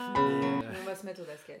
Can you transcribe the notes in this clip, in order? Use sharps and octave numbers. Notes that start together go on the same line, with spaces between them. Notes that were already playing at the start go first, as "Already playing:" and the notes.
Already playing: B3
C#3 B5
F#3